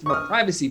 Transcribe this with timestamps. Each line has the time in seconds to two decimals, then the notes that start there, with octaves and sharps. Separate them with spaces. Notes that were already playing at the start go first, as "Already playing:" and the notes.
0.06 C#6
0.10 D#6
0.13 F6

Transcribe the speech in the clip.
from a privacy